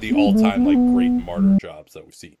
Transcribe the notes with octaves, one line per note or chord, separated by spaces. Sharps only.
B3
D4
G3
A3
B3
D4
B3
G3